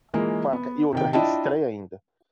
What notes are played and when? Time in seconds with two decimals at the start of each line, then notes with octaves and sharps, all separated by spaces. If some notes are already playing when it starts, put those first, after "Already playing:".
0.14 E3 G#3 A#3 F4
0.53 B3
0.93 C3 D#3 G5
1.13 D4 E4 F4 D#5 G5 A5